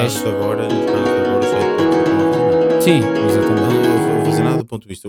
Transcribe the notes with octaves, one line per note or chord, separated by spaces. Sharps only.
C#4
B3 D#4
G#3
B2 C#4 E4
D#4 F#4
B2
F#4 A#4
B3
A#4 C#5
G#3
F#4 A#4
E3 E4 G#4
D#4 F#4
E3 C#4 E4
D#4
E3 D#4
D#4
A#3
C#4 E4
E3 C#4 E4
A#4 C#5
A#3 G#4 B4
F#4 A#4
B3 D#4
C#4 E4
F#3 D#4 F#4
E4 G#4
D#3
D#3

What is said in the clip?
carros de agora, nos carros de agora, os sidepods não estão lá a fazer nada. Sim, exatamente. A a fazer nada do ponto de vista.